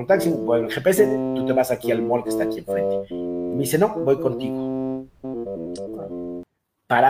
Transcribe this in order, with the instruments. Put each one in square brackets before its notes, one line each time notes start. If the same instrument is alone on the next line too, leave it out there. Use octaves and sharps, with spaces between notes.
[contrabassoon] A2
C3
A#2
A2
G2
F2
E3
E3
A#2
C3
C3
A#2
G2
E2
F2
G2
A2
G2
F2